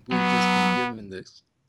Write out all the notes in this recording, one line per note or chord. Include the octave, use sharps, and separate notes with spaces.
F#3 B3